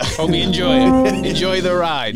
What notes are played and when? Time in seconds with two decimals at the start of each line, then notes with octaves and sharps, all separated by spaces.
0.21 D#2 D#3 A#3 D#4
0.63 C4
1.04 C#2 C3 F#3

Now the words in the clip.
Hope you enjoy it. enjoy the ride.